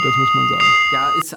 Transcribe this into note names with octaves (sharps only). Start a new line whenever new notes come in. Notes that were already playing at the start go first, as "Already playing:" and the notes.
Already playing: D#6 C7 F7
D#6 C7 F7